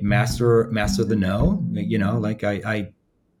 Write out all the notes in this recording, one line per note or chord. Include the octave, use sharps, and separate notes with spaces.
B2
C3 A#3
G3 B3
F3 A3